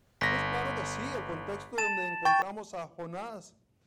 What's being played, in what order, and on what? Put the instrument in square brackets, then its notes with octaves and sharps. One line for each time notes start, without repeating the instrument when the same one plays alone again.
[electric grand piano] G1 A#6 [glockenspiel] B6
[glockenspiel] A5 A6 E7
[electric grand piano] G5 [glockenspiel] C#6 A6